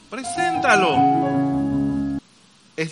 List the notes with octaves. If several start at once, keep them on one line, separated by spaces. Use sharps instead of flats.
F5
E3 F#5
E3 G5
F#5
E3
C#3 F#5
E3
C#5
C#3
C#2
C#2
C#2